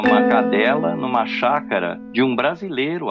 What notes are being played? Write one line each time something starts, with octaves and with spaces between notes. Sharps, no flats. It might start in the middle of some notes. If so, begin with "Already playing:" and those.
A3 B3 C4 A6 E7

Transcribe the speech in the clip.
uma cadela numa chácara de um brasileiro